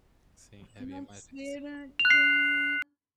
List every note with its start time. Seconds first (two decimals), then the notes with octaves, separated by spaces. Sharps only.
1.99 F7
2.05 F#6
2.10 C7